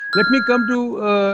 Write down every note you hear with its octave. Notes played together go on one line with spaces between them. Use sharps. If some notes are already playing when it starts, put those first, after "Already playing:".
Already playing: G#6
F6